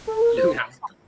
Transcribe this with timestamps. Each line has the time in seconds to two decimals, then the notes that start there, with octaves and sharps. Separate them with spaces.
0.07 A4
0.21 A#4
0.38 C5